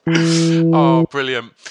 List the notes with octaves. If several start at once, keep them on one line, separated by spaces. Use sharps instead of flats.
E3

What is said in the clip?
Oh, brilliant.